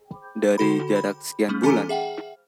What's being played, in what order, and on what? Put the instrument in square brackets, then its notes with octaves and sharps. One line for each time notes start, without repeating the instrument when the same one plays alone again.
[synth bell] D3 F#4 A4 B5
B5
G3 A3 C#4
E3 C#4 A4 G#5 A#5 D#7
G#4 E5 F#5 G5